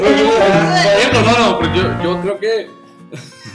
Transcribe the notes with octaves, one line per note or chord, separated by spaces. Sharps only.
C#4
A5
G4
E3
B4
A1
A#3
A#4
F#1
A#1
F3